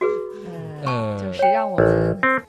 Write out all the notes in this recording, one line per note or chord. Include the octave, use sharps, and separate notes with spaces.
F#4 G#4 B4
A5 C#6
C#5 G5
A1 E4 A#4
C4